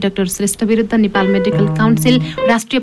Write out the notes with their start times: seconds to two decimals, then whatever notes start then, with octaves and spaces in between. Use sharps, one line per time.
1.15 B4
1.52 D#3
2.38 C5